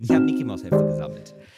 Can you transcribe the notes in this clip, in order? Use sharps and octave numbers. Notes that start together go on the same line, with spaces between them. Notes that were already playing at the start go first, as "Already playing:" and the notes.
C4 D#4 F#4 F6 E7
D#3 G#3 G4 C5 D5